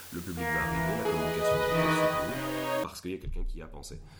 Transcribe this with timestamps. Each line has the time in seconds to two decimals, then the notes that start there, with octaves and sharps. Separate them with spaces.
0.37 E3 A#3
1.05 G#4 B4 D#5
1.71 D#3 E3
2.29 C3 D#4 C#5